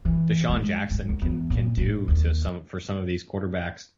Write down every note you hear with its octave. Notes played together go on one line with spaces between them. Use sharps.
E3
G#3
G#2
D#2
E2
A#2
A2
D#2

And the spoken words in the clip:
DeSean Jackson can can do to some for some of these quarterbacks.